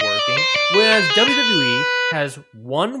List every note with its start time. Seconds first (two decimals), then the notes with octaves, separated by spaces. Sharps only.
0.01 D#5
0.19 D5
0.38 C5
0.56 D5
0.74 B4
0.92 C5
1.10 G#4
1.28 B4